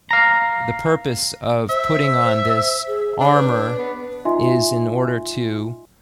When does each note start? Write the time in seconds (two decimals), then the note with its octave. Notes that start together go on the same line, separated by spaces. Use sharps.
0.11 F5 A#5
1.69 C5 E5
2.88 G#4
3.21 D4 C#5
3.34 B4
3.78 B3
4.25 D#4 F4 D#5 E5 G#5 C6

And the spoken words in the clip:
uh, the purpose of putting on this armor is in order to